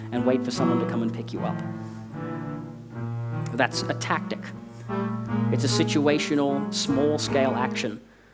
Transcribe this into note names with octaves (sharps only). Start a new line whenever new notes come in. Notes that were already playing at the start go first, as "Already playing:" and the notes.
Already playing: A2
A3 B3
A#2 E3 F#3
A2 D#3 F3
A#2 D3 E3
A#2
D#3 F3
A#2 E3 F#3
F#3 G#3
A#2
G3 A3
A#2 G#3 A#3
G#3 A#3
A#2 G3 A3
F#3 G#3
A2 A#3 C4
G#3 A#3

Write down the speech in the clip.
and wait for someone to come and pick you up. That's a tactic. It's a situational, small scale action